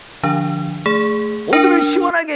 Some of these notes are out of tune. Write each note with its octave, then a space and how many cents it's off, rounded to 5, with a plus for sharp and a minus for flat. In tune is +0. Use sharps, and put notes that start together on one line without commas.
D3 +15 F3 +0 D4 -15
A3 +0 G#4 +0
D4 +0 A#4 +0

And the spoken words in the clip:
수 있습니다. 모두를 시원하게